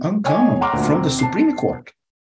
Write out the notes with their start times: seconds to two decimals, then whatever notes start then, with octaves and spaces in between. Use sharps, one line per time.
0.25 C#5 D#5 G#5
0.61 F#5 A#5 C6 D6 F6
0.73 D2 A#2
0.94 C4
1.19 A5 C7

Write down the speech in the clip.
uncommon from the Supreme Court.